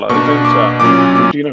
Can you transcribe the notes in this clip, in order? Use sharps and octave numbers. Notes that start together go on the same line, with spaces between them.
B2 A#3 D4 C#6
D6
A#2 F#3 A#3 C#4 D6
D6